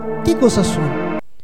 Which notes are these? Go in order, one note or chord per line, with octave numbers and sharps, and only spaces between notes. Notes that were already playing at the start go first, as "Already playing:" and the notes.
Already playing: D#2 D#3 A3 A4
F3 F4
D#4